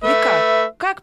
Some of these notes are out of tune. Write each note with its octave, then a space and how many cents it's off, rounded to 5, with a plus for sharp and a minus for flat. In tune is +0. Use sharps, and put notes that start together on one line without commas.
A3 +10 B4 +0 E5 +0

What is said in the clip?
река. Как